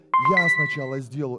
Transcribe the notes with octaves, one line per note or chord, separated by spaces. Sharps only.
C6
C6
B6